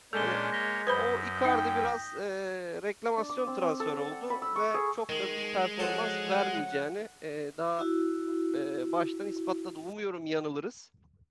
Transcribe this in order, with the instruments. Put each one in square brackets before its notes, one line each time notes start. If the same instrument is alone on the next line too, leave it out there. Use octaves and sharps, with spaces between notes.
[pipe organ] A#2 C#4 D4 [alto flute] G#3 [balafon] A4 [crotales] G6 G7
[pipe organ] A#3 C#5 [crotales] A#6 B6 G7
[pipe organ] F#2 [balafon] B4 C5 B5 [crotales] D#6 G6 G7
[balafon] D#4 E5 [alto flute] G5
[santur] D4
D6
C4
C4
A4
F#5
B5
E6
C#6
G#4
[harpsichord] D#3 [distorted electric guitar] G#3
[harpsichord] F3 F#3 A4 [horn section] F#5
[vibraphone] E4 F#4